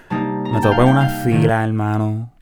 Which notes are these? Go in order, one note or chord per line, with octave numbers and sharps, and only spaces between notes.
C3 G3 A#3 D#4 A5
A#5
A5
G5
F5
G5
F5
C3 D#3 A3